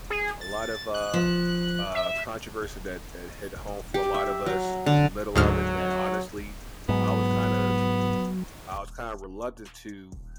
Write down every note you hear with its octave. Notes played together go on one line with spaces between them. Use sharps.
G#4
A6
F#6
F3
E5
G4
E5
F#3
D3
D2 G#2 F#3 F6
G#2 F#3 B3